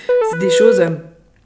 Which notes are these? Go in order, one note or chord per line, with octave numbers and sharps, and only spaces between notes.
B4
A4
B4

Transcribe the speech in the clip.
c'est des choses. Euh,